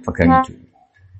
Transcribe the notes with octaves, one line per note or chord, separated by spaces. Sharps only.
C4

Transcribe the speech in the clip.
pegangi dulu.